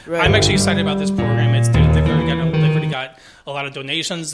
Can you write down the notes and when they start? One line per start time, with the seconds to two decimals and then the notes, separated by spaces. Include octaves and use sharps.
0.25 G1
0.55 G3
1.18 A#2
1.74 D#2
2.06 E3
2.53 D#3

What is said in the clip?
Right. I'm actually excited about this program. It's they've already got a- they've already got a lot of donations.